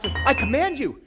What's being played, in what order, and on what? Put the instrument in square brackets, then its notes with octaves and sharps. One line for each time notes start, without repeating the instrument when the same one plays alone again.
[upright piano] F#7
A#6
E7
D#7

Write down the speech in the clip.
says, I command you,